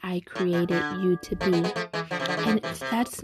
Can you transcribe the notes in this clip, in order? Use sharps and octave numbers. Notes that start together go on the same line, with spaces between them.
A2
B2
D3
F3 A3
G#3 B3
G#3 B3
F3 A3
E3 G#3
D3 F3
C3 E3
D3 F3
E3 G#3
D3 F3
C3 E3
C3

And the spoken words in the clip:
I created you to be. And if that's